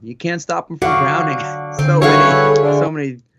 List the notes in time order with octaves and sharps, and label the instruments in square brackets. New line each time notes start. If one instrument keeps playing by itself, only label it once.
[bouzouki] D3 [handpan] F#4 F5
[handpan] D3 [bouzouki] C4
[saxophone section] G2 B4 C#5 [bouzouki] E4 G#4 F5 [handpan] F#4 [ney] A4
[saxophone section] D3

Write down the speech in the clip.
You can't stop them from browning. so many, so many